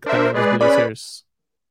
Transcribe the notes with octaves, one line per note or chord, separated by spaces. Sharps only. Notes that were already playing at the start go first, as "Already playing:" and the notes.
D4 A#4 C5 E5
G#3 G#4 B4 D5
C#4 G#4 B4 D5 B5